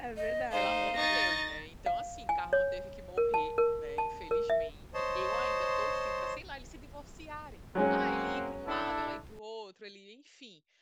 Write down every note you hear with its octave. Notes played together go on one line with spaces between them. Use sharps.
D#5
D#4 C5 F5
D#4 C#6 A6 A#6
F5
G#5
C#5
A#4
A5
A#4
A5
A#4
E5
C5 C#5 D#5 A5 C6
F#3 G#3 A#3 C4 C#4 F#5
D4 E4 A4